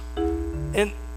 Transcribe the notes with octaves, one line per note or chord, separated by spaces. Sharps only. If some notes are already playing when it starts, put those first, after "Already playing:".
D2 E4 G#4
D3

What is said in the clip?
And,